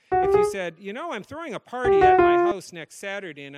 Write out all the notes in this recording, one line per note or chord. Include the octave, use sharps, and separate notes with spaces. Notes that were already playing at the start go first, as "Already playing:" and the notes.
F#4
G4
G#4
G4
F#4
F4